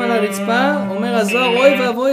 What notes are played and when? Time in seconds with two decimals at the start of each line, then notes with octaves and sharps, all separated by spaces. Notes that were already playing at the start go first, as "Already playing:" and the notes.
Already playing: G3
1.28 F#3
1.56 G3